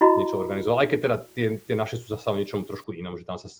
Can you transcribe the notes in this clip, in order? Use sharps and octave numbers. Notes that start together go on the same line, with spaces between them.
E4 F#4 D#5 A#5 B5